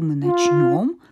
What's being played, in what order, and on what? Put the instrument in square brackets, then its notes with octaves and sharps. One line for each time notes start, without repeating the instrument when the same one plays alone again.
[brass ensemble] F4